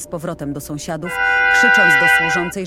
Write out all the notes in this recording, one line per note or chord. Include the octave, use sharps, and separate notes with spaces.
B4 F5 G5